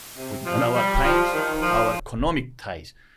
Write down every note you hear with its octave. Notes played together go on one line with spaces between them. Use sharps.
C3
F3
G3
F3
D#3
F3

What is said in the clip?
we cut We- our ties, our economic ties,